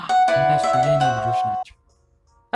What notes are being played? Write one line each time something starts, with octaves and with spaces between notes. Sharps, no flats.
F#5
E4 B4 D5 F#5
E5
F#5
E5
F#4 C5 F#5